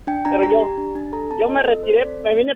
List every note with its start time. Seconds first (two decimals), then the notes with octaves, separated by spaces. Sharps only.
0.07 D4 G5
0.25 D4 A#5
0.43 G4 A#5
0.61 G4
0.78 D4
0.95 D4
1.13 A4 A#5
1.30 C4 A5
1.48 F4 D#5
1.65 C4 A4
1.83 A4 C5
2.01 C4 D5
2.19 C4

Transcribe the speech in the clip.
pero yo, yo me retiré, me vine